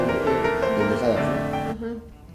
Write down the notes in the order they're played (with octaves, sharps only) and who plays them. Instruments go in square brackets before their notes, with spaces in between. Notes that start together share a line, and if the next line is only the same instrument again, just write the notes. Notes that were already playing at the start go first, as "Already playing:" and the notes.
Already playing: [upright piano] F2 E3 A#3 C5 D5
A#4
A4
A#4
C5
A#4
F2 D3 A3 D5
E5
G5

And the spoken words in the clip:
eh, Ajá. pendejadas, ¿no? Ajá.